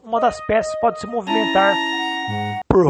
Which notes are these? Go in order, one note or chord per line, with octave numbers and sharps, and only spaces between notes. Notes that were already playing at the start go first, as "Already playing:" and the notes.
D#5
C#4 E4 A5 A#5
F#5
G#2 F#5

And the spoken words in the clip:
uma das peças pode se movimentar por